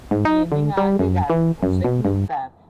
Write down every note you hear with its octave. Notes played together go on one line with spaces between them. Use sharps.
G#2
D#4
D3
G3
F#2
E3
F#2
B2
G2